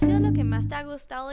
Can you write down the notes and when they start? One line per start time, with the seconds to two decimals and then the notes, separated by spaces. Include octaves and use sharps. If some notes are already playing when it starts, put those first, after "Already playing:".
0.02 G#1 D4